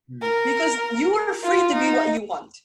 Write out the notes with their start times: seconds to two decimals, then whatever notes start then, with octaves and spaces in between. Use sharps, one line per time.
0.22 A#4
1.43 F4
1.74 D#4